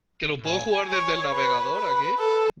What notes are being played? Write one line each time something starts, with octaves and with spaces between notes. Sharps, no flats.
G#5
C#5
B4
B4
A4